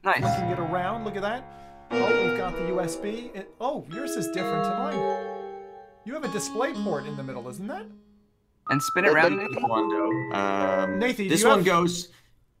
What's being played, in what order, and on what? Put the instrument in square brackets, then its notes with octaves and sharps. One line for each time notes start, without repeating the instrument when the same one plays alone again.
[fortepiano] C#2
[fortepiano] A#2 [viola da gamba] B3 A#4
[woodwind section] E3
D#2
[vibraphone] E4 G#4 E5
G3 G#4 A#4 F5 C#6 E6
G4 A4 C#5 G#5
G5
[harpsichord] C#4
G#3
[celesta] D#6 E6
G4 E7
E4 G#4 A5 C6
A#6 B6
D4 C#5 B5 G6 B6